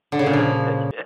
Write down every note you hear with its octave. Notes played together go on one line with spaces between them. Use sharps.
D3
C#3
A#2
F3